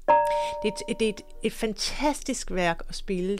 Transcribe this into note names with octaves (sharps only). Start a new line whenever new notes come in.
D5 A#5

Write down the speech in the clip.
det er, et, det er et, et fantastisk værk at spille.